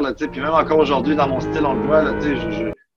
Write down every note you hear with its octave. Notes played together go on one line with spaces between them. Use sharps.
A#1 A#4
A4
E3
A4
A#1 G#4
G#2 G4
A#1
A4
E3
G#1 G#4
D#3
G#4
F#3
G#2 A4
G#1
B4
D#3
A#4
A#1 B4
E3
D#5
G#3 D5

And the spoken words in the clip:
Là, puis même encore aujourd'hui, dans mon style, on le voit, là, je, je,